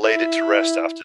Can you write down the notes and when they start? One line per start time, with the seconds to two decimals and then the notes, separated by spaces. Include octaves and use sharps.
0.04 E4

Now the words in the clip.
laid it to rest after